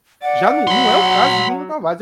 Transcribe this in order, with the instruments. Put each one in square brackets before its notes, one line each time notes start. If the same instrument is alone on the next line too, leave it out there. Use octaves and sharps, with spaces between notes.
[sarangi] D5 [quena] F#5
[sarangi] F#3 [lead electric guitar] B5 C6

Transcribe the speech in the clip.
Já não, não é o caso de Júnior Tavares.